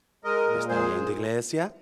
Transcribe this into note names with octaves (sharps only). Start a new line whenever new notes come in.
G#3 A#4 D#5
A#2
G#3 G#4 C5
A#2